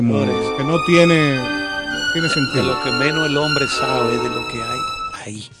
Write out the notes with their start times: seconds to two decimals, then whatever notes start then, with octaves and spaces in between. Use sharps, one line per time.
0.14 C4 D#4 F#4 A4 D6
0.74 D#6
1.33 D4 G4 G6
1.93 F#6
2.22 F6
2.52 D4 F#4 A4 E6
2.82 F6
3.12 F#6
3.41 F6
3.71 B3 D#4 F#4 A4 E6
4.31 E6
4.61 E6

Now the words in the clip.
mundo, que no tiene, no tiene De, sentido. de lo que menos el hombre sabe de lo que hay ahí,